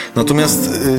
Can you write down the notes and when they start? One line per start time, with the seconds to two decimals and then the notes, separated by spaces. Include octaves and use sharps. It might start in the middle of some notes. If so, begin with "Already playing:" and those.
0.20 D3
0.38 B3
0.48 F#2
0.57 C4